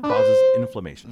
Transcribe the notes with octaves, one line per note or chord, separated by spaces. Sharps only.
D4
B4
C5